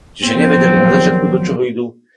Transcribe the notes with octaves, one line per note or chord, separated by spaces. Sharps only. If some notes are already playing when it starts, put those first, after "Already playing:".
B3 C4
F3
F#3
G3
G3
D#3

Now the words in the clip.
Čiže nevedeli na začiatku, do čoho idú,